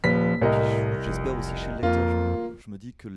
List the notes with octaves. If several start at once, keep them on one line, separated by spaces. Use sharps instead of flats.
D#1 F3 B4 B6
C2 A2 A#4 D#5
F1
F2 A#3 F4